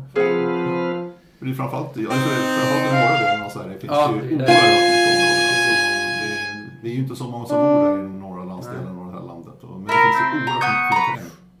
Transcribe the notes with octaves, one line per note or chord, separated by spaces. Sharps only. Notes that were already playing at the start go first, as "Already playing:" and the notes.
F3 C4 G#4 B4 F5 F#5
C4 D#4
F5
F4 G#5
D4
E4 A#4 A#5
C4
A#5
B3 C#6 D#6 G6
B4 A#5